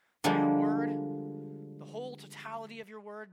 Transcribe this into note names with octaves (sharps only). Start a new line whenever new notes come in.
D3 F3 G3 G#3 A#3